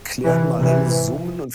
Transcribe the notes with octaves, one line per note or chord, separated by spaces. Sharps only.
C3 E3
C3 E3